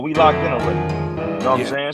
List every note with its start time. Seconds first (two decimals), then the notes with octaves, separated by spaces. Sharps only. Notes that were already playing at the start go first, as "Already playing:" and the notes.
0.15 F2 B2 D3 F#3 D#5 D7
0.31 A3
0.59 F2 D#3 F3 F#3 A#4 D5 E5 G#5
0.89 G#3
1.17 G2 E3 D#5
1.40 C#4 G4 C#5